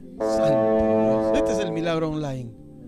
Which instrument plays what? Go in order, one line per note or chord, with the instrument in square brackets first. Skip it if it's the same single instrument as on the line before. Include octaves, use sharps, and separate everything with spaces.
[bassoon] A2 [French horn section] A3